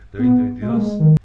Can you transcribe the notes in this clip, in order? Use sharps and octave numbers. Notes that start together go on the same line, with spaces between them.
B3
G#3
A#3
G#3
D#3